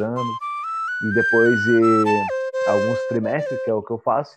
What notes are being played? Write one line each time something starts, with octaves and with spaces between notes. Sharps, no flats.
C6
D6
E6
F#6
G6
F#6
E6
A5
C5
C5
D5
D5
C5